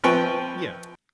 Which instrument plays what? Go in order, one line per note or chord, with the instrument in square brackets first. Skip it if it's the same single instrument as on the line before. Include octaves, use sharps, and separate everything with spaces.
[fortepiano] F3 C4 B4 G5 C#6